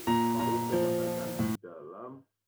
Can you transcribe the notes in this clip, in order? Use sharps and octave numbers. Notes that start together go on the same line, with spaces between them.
A#2 A#5
A#2 A#5
F3
F3
A2